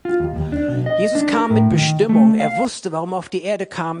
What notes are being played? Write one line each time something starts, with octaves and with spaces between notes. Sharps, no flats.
F4
D#2
D#2
D4
B1
D#5
D4
A#4
A2
D#3
A3
F5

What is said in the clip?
Jesus kam mit Bestimmung. Er wusste, warum er auf die Erde kam.